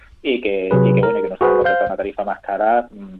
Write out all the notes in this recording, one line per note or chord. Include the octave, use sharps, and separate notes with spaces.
C3 F#3 G#4 B4
A#4
F#4 G#4 B4 C5
C5 F5 G6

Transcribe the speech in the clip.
y que y que bueno y que nos hagan contratar una tarifa más cara mm,